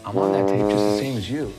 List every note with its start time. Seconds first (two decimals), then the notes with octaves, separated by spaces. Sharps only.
0.15 G2
0.56 G#2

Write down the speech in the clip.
I'm on that tape just the same as you.